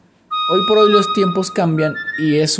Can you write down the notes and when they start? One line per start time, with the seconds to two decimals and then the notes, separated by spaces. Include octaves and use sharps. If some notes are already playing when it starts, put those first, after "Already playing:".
0.31 D#6
1.77 F6
1.95 A6
2.06 A6
2.13 A#6